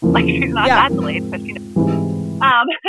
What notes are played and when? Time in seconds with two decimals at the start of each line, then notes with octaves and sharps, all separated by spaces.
0.02 E2 C#3 F3 A#3 E4
0.89 G#2 F3 C4 F4 A#4
1.76 G#2 E3 G3 C4 E4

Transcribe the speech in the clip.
Like, she's not yeah. that delayed because she knows. Um,